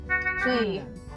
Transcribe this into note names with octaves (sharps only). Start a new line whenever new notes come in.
F#4
F#4
G4